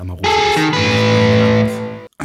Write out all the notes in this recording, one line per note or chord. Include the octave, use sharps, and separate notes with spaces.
G#4 A4
D#3
A2 B4